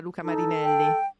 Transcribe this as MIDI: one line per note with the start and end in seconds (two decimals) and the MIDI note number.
0.24 0.52 63
0.24 0.98 69
0.63 1.06 79